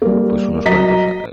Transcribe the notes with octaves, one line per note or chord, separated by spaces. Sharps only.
G3 A#3
F#3 D#5 A#5 B6